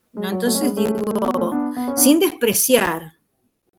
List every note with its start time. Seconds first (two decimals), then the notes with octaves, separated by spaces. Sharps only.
0.17 G#3
0.32 F#3
0.46 F#3 A3
0.55 C#4
0.61 G#3 B3
0.77 A3 C#4
0.98 G#3
1.11 A3
1.24 B3
1.37 A3 C#4
1.52 B3 D4
1.77 B3
1.88 C#4
1.97 B3 D4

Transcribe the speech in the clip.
¿no? Entonces digo, sin despreciar